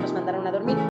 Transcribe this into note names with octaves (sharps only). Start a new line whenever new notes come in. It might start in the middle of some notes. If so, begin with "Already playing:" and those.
Already playing: C3 F3 A#3 D#4 G#4
C#3 E3 A3 C#4